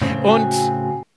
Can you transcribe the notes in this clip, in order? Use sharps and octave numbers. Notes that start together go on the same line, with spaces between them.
A2 C#3 C4
F#4 G5 G#5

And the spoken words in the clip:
Und